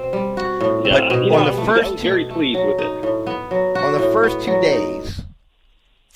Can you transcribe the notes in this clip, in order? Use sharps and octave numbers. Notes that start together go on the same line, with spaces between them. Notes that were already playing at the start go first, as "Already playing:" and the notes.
Already playing: B2 C4
G3
F#4
A2
C4
B2
B3
A3
A4
B2
A3
F#3
D#4
A2
B3
F#3
F#4
A2
B3
F#3
D#4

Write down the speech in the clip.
Yeah, But I- you know, on the I was, first I was very pleased with it. On the first two days,